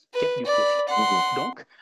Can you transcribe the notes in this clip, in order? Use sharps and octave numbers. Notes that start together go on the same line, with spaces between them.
B4
D5 B5
F#5 C6